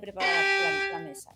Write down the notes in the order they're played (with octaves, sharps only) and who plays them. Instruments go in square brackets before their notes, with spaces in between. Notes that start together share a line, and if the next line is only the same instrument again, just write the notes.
[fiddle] G4 G#5